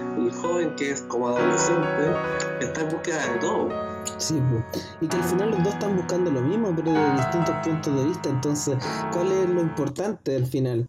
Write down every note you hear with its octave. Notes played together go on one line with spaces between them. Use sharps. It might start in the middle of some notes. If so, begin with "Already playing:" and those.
Already playing: B2 F#3 C#4
B4
D#3 F#3 C#4 E4 B4
B4
C#5
D#5
C#5
B4
C#5
G#2 F#3 A3 C#5
D#5
F#2 E3 B3
G#5
G#5
G#2 D#3 G#3 F#5
E5
E5
E5
F#2 D#3 A3 E4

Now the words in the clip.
el joven que es como adolescente está en búsqueda de todo Sí, y que al final los dos están buscando lo mismo, pero de distintos puntos de vista. Entonces, ¿cuál es lo importante al final?